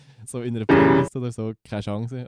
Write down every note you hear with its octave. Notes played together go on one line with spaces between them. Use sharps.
F#2 C#3 E3 G3